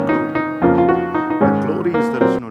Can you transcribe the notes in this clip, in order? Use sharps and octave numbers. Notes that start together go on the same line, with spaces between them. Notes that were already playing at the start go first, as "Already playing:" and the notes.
Already playing: G#2 D#3 A#3 C#4
D#4
D#4
F2 C#3 F3 A#3 F4
F4
F#4
D#4
D#4
G#2 D#3 G#3 C#4
A#3
A#2 F#3 A#3 C4